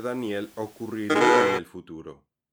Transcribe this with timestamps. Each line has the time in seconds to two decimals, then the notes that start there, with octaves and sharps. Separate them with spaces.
1.10 D#3
1.15 G#3
1.20 B2